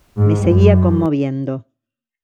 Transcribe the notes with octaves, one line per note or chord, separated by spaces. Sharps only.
G#2
F#2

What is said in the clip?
me seguía conmoviendo.